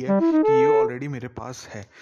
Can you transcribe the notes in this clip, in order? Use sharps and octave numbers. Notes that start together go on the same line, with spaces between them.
G3
E4
D#4
A4